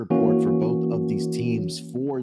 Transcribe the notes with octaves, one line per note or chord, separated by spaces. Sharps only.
E3 A#3 C#4 F#4